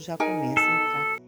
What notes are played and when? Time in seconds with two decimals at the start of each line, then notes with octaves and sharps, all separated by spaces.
0.20 D#4 A#4 G#5
0.57 A4